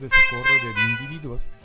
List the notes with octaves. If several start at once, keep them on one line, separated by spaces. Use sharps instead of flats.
C5
C5
B4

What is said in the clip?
de socorro de individuos